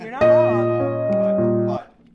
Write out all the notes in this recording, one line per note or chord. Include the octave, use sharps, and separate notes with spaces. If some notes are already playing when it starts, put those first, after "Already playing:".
A#2 D#5
A#2
C#4
G3
A#2